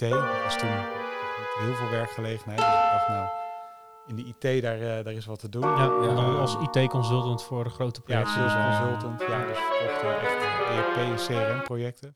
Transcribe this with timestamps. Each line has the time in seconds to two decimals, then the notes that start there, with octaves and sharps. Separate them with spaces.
0.11 A#3 G4 C5 D5 C#6
0.86 G#4 B4
2.58 A4 F5
5.62 A#3 D4 F#4
8.23 G#3 D#4
9.20 F#3
9.41 A2
9.56 E4
9.71 C#5
9.86 D3
10.04 G#3
10.24 B3
10.41 G#4
10.59 G3
10.76 F3
11.09 F3
11.34 C#4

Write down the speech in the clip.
Er was toen nog niet heel veel werkgelegenheid. Dus ik dacht, nou, in de IT, daar, eh, daar is wat te doen. Ja, Ja, en dan ehm, als IT-consultant voor de grote Ja, projecten. sales die zij, eh, consultant. ja, ja. dus verkochten echt Ja. ERP en CRM-projecten.